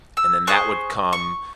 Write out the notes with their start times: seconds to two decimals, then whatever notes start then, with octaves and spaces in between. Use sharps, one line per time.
0.17 E6
0.47 G#4 C5 C#6 F#6
1.13 C#6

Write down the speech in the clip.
and then that would come